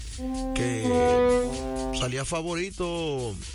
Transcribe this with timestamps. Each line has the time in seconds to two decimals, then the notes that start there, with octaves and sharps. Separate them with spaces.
0.20 C4
0.81 B3
1.43 C3